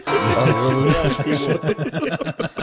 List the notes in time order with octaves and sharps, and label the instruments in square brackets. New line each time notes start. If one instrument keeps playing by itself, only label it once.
[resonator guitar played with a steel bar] D3 [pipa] F#3 A#3 C4 [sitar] E4 [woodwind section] C#6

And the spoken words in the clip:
Algo de.